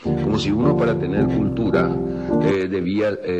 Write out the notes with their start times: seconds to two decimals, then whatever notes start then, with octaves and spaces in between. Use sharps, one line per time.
0.05 D#2 D3 F3
0.61 D#2 D3 F3
1.17 C2 C3 F3
1.73 C2 C3 F3
2.29 D#3 A#3 D4 F4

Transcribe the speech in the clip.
como si uno para tener cultura eh, debía